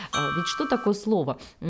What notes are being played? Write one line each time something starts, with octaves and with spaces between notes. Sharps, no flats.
C#6 D6 E6 G6 D7 F#7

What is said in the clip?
А, ведь что такое слово?